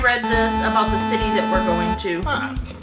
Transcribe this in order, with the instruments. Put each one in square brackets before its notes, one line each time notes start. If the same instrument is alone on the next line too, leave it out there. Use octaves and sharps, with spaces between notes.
[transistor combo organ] A3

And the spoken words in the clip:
read this about the city that we're going to. Ah,